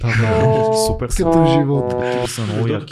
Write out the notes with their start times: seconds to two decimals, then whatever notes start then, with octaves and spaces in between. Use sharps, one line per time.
0.24 A3
1.24 E3
1.74 B2